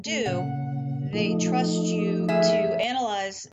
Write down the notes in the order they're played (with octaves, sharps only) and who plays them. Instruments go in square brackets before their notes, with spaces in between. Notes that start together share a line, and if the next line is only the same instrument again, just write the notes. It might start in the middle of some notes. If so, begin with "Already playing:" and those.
[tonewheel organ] A3
[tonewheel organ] A#2 C#3 [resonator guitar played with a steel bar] F#5
[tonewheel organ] F3 A3 D#4
[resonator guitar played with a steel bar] E2 G#4 E5